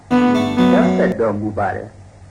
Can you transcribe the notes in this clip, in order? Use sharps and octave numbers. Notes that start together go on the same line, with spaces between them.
D3 B3
A3
F#3 B3
F#2